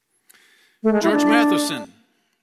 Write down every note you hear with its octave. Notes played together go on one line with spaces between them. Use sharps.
A3
G#3
E4
D4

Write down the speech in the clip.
George Matheson